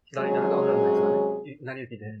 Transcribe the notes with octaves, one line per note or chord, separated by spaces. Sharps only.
C3 F#3 G#3 C#4 G#4